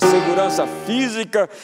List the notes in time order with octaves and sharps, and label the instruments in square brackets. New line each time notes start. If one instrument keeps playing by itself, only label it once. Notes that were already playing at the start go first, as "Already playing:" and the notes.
[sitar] D#2 G4 [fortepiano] F#3